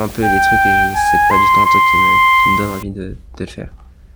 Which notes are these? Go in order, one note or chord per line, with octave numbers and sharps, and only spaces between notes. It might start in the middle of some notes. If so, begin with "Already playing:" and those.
G5
G#5
C6
C6